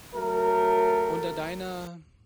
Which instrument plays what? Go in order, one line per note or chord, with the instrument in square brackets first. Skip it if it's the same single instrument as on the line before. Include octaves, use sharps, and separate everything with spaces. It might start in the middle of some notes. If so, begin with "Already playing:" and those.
[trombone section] F#3 A3 A#4